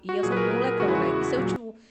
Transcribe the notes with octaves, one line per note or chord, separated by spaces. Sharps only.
F#4
A#2 F#3 G#4
B4
A#4
A#4
A#4
E2 C#3 G#3 F#4
E4
F#4
A#2 F#3